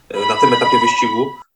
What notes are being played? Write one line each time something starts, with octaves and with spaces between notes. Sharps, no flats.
B5